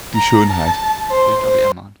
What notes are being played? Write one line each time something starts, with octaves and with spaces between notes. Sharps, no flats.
A#5
A5
C5
C5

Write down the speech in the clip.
Die Schönheit. Will ich, glaube ich, eher machen.